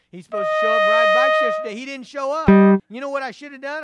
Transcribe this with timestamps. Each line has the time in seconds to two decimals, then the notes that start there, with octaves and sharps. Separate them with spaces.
0.34 D#5
2.48 G3 D#5